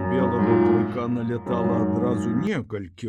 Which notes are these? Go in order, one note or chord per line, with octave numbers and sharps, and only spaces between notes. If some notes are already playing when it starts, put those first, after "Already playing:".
Already playing: F#2
F#2
G#2
A#2
F#2
G#2